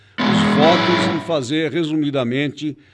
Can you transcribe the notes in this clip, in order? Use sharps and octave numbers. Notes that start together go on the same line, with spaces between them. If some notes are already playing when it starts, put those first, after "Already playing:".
E2 C#3 G#3 B3
G#2 F#3 C#4 E4 B4